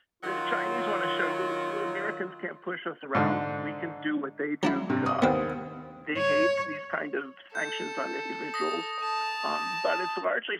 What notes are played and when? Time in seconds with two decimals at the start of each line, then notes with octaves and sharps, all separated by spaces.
0.23 D#3 F#3 F4
3.15 G#2 D3
4.63 F#3 D4 E4
4.90 G2 C3
5.06 D#6
5.22 D#2 B3 C4
6.17 C#5
7.55 A4 G6
8.54 D#6 A#6
9.01 A5